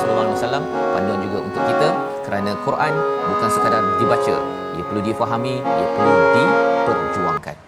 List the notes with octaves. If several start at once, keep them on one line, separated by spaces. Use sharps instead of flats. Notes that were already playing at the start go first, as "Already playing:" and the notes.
Already playing: C#3 F#3 B3 F#4
F2
D#3 A#3 C#4
F2
D#3 A#3 C#4
C#3
G#3 B3
C#3 G#4
A#4
G#4
G#3 B3
F#2
C#3 F3
F#2
C#3 F3
C#3
F3 A#3 C#4
G#4
C#3 A#4
F3 A#3 C#4
A#4
F2 G#4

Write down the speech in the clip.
sallallahu alaihi wasallam panduan juga untuk kita kerana Quran bukan sekadar dibaca ia perlu difahami ia perlu diperjuangkan.